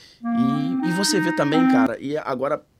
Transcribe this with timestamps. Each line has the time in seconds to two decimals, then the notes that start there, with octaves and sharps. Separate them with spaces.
0.23 A#3
0.52 C4
0.82 D#4
1.10 D#4
1.53 C4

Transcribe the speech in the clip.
E, e você vê também, cara, e agora